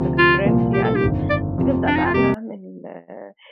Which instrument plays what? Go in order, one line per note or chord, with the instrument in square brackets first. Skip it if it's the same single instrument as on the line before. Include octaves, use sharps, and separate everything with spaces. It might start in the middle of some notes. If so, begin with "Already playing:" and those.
Already playing: [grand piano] D2 C3 F3
[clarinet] F4
[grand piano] C2 A#2 F3 A#3 F4
[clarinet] G4
A4
G4
[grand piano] G1 F2 D#3
[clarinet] D5
[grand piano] F2 C3 F3
[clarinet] D4
D#4
F4
[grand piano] C3 G3 A#3 [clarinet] G4